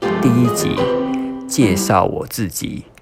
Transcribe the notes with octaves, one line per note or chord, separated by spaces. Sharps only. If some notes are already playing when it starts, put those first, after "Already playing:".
G2 F3 G#3 A3 F4 G4
G#4 D#5
D#2 F4
C4 G4 B4 C6
G3 E4